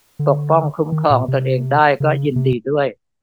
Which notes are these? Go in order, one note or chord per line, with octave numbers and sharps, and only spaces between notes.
D3
D#3
A#2
C3
C#3
C3